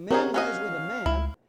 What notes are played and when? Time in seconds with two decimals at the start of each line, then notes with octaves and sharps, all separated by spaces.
0.11 F#3 C4 D#4 G4 G#4 A#4
0.34 C#4 F#4 D#5 F5
1.06 C#2 E4